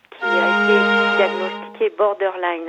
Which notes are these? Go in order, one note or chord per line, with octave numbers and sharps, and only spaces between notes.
G#3 A#4 F5